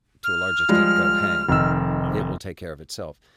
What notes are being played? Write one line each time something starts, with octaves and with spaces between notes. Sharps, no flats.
F6
F3 G3 G#3
F1 D#3 E6